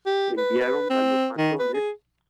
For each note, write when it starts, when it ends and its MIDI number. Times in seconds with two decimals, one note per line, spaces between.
0.06 0.31 67
0.37 0.59 71
0.61 0.89 71
0.90 1.28 60
1.38 1.53 51
1.60 1.69 71
1.74 1.90 68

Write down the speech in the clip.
enviaron a los matones